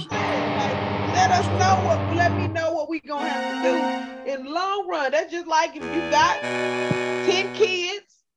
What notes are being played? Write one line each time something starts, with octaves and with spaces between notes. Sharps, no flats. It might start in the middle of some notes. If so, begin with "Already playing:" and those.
G2 G#3
A#3 C4 F#5 A#5
E2 D5 G#5
B2 F#4 D#5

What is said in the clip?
mm-hmm. saying? Like, let us sure know what let me know what we gonna have to do in long run. That's just like if you got 10 kids